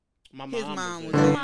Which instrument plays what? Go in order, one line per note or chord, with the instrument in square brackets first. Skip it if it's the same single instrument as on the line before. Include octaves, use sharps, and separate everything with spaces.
[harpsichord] A1 G2 D5 [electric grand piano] D3